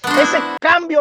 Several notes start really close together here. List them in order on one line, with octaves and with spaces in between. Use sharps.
B3 D4 C5 F#4 E4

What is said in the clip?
ese cambio